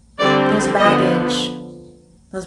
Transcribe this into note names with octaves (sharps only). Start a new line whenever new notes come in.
D3 G3 C4 D5
D3 F3 B3 D#5